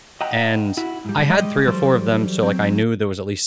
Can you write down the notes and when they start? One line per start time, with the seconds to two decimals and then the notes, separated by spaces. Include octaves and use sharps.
0.21 D#5 E5 F#5 G5 A#5
0.77 E4 F#4
1.05 G#2 G3
1.29 G3 G#3 G4 D#5
1.67 E3 F#3 G3 A4 C5
2.43 F#3 C4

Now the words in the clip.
And I had three or four of them, so like I knew there was at least